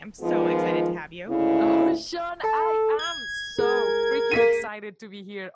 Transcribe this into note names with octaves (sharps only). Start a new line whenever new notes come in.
D#3 F3 G#3 B3 D#4 F4
D2 G#2 C#3 E4
A4
G#6
G#4 A#4
A#3 B6 D#7